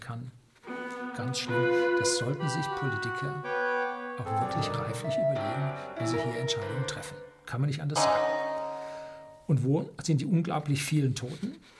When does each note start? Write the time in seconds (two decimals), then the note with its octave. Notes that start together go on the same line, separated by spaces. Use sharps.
0.65 B3
1.46 F4 B4
2.40 G4 B5
2.70 F#4
3.44 B3 B4 C#5 G5 D6
4.25 C4 G#4 A4
4.41 F#3 D5
4.55 B2 D3 D#3
5.04 E5
5.35 F#2 F#3 G3 C4 D4
5.96 E3 E4
6.13 A#4
6.61 D3 B4 C5
7.96 D3 C#4 D#4